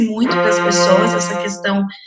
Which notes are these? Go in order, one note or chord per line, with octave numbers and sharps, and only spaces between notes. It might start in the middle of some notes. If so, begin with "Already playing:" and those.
F3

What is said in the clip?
muito para as pessoas essa questão